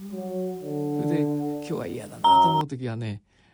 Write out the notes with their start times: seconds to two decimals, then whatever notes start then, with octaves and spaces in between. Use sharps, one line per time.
0.12 F#3
0.62 D3
2.24 F#2 A#5